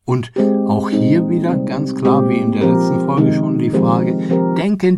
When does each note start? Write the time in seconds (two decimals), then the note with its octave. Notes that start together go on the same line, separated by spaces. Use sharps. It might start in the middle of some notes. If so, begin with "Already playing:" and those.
0.36 G#3 C4 G4
0.93 A#2 G#3 C4 D#4
1.48 C3 G3 C4
2.05 A#2 G#3 C4 G4
2.61 F3 C4 G4 A#4
3.17 C3 D#3 G#3 D#4
3.73 F3 G#3 C4 G4 A#4
4.30 F3 C4 G4 A#4